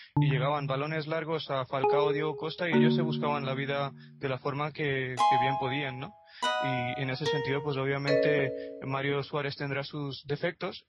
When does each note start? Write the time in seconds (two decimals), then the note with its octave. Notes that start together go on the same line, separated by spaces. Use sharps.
0.17 D3
1.84 G#4
2.72 D3 A#3 F#4
5.17 E5 G#5 C6
6.42 D#5 F#5 B5
7.26 A#4
8.07 C#4 A4 B4 C#5 D#5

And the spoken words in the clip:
y llegaban balones largos a Falcao, Diego Costa y ellos se buscaban la vida de la forma que, que bien podían, ¿no? Y en ese sentido pues obviamente Mario Suárez tendrá sus defectos.